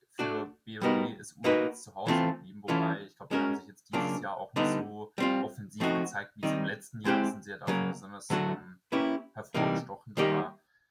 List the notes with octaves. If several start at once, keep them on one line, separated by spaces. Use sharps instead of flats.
A3 D4 F#4
G3 B3 D#4 F#4 A#4
A#3 D#4 F#4 B4
E3 A3 C4 F4
E3 A3 C#4 F4
G#3 C#4 F#4 A#4
C#3 F#3 A#3 D4 F4
D3 G3 B3 D#4
G3 C4 F4
F3 A3 C4 D#4 F#4
D#3 G3 C4 D#4
G#3 C4 E4 G4 C5
C#3 F#3 A#3
D3 F#3 A3 D4 F#4
A#3 C#4 E4 G4 B4
C3 E3 G3 A#3 D#4
D#3 G3 A#3 D#4 G4